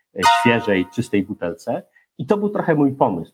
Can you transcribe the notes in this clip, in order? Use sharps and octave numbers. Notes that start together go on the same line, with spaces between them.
F5 A#5 C6 D#6 F#6